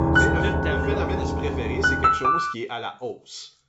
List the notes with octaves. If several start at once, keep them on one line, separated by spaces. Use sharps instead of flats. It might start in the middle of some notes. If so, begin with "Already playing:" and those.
Already playing: E1 D2 C3 E3
F#6
F#6
E6
D6